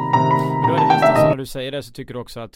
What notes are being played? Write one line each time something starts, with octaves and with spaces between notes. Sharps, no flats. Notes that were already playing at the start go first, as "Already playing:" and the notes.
Already playing: C3 D#3 A#5 B5
C3 D#3 A#5
B5
C3 D#3 A#5
A5
G5
E5
C3 D#3 D#5